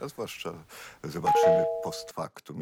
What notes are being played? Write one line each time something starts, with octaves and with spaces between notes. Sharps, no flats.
G#5
A#4
E5